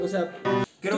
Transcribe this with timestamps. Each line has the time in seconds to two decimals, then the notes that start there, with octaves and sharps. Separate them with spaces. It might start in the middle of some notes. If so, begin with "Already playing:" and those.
Already playing: G4
0.45 B2 G3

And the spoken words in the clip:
o sea, Creo